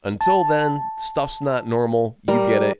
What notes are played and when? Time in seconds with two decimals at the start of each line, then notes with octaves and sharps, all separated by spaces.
0.21 A5
2.28 G3 A#4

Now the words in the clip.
Until then, stuff's not normal. You get it.